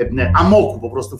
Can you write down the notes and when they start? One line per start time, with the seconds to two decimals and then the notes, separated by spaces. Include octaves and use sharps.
0.05 A2
0.18 F2
0.29 G2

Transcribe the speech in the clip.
amoku, po prostu